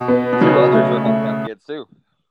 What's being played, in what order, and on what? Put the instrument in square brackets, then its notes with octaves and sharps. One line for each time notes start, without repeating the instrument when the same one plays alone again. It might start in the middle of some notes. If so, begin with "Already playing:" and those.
Already playing: [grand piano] B2
[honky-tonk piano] B3
[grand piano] B2
[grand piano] C#3 [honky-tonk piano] F#3
[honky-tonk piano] A3
A3